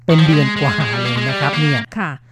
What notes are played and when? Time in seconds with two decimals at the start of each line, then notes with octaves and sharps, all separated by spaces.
0.10 D#3
0.18 F3
0.25 G3
0.32 G#3
0.56 G#3
0.80 G#3
0.93 G3
1.05 A#3
1.17 G#3
1.28 G3
1.53 A#3